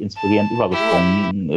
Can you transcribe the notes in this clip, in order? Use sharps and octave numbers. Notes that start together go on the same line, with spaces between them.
A5
E4 G4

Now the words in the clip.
inspirierend übergesprungen nur.